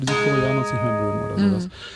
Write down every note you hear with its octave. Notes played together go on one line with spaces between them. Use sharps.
G#3 D#4